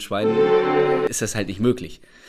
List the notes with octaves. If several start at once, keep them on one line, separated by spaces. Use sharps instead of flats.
D3 F#3 C4 A4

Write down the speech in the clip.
Schweinen äh, ist das halt nicht möglich.